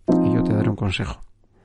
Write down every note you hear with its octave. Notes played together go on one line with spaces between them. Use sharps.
F3 C4 D#4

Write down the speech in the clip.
y yo te daré un consejo.